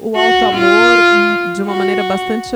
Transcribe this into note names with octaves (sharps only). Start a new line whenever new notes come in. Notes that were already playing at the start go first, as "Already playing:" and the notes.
F#4
F4
F#4